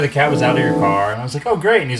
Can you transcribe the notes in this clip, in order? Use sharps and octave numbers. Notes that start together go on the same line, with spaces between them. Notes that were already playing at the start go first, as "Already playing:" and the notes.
D#3 E3 A3 B3 C4 D4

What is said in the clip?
The cat was out of your car." And I was like, "Oh, great." And he's